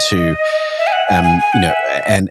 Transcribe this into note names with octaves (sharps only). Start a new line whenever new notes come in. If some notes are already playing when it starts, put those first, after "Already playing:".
Already playing: D#5
E5
G#5
F#5
G#5
G#5
G#5
F#5
E5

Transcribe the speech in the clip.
to um, you know and